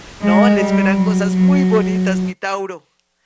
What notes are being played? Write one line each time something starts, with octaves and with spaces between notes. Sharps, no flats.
G#3
G3
F#3
F#3